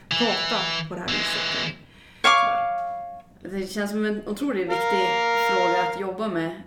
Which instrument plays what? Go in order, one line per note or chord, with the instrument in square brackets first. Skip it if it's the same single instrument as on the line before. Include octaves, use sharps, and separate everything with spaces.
[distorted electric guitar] E3
E3 G#3
[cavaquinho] C#5 F5 C#6 D6
[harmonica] A#4 F5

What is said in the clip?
prata på det här viset eller sådär. Det känns som en otroligt viktig fråga att jobba med.